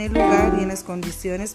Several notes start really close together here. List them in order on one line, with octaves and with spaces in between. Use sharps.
D#4 G4 F4 F#3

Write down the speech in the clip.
el lugar y en las condiciones